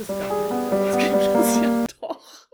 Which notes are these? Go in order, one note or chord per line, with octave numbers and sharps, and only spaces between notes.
G3
G#4
B3
G3
B3
G3
A#3
A#3